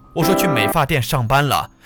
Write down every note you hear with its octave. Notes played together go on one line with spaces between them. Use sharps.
G2 E3 G3 C4 E4